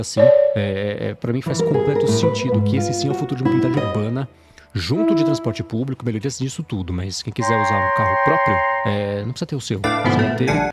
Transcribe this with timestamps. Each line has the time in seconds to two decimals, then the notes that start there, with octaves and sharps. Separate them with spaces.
0.17 C#5 D5
1.46 E3
1.59 A#4
1.74 G#4
1.96 A#4
2.08 A2
2.23 B4
2.52 G#2
2.77 F4
3.10 F#4
3.45 E4
3.77 D#5
4.95 E4
7.41 C#5 G5 A#5 C6
9.84 A2 A3 D4 B4 F5 D6
10.04 G#2 B2 D3 F3 B3 E4
10.18 A#2 A3
10.47 A#1 D3 G3 D4 F#5 G#5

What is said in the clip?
assim, é, é, para mim faz completo sentido que esse sim é o futuro de mobilidade urbana junto de transporte público, melhorias disso tudo, mas quem quiser usar um carro próprio, é, não precisa ter o seu. Você vai ter